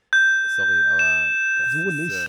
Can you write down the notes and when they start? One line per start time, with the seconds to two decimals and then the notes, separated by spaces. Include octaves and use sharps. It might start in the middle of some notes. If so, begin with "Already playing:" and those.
0.13 G6
0.99 E7